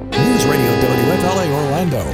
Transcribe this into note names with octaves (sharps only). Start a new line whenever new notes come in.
C2 B3 G#4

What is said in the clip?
News Radio WFLA Orlando,